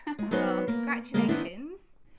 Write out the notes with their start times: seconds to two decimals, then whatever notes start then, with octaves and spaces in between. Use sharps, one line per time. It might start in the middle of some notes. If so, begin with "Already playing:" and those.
0.19 G#3
0.31 F#3 B3 D#4 F#4 B4 C5
0.68 A#3
1.14 D3 G3 G#3 A#3
1.28 D#3 B3 C4 D4 E4